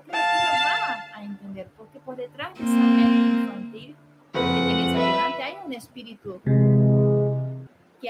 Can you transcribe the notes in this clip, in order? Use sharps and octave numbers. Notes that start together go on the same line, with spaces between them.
F5 A5
A#3 C4
F#1 F2 B4 F#5
B4 E5
C3 E3 G#3